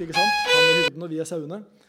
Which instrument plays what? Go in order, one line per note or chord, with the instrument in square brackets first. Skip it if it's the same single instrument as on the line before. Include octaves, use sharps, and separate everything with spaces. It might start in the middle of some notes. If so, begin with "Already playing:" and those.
[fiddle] G#5
B4